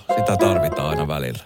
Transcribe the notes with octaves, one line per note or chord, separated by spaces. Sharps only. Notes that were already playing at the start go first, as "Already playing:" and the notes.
C5 F5
E4 F4 C#5
E5
C5
G#4